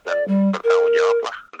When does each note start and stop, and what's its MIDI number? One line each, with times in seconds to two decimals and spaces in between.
0.07 0.24 74
0.28 0.50 55
0.64 1.19 70